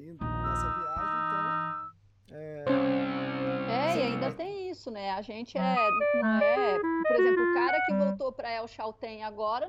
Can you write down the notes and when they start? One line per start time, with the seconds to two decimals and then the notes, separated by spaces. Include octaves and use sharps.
0.21 A#1 D#2 D#4
0.44 E6
0.96 E3 D#4
2.67 C2 C#4 C5
5.57 F#3
5.77 D#6
6.01 D5
6.22 A3
6.41 D5
6.57 G#4
6.83 E4
7.04 D#5
7.19 F#4
7.37 F4
7.68 F#5
7.90 G3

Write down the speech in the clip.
Indo nessa viagem, então. É, é, e ainda tem isso, né? A gente é, não é, por exemplo, o cara que voltou para El Chaltén agora